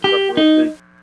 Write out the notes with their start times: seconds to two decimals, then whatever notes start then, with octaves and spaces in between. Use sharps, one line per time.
0.04 G4
0.37 D#4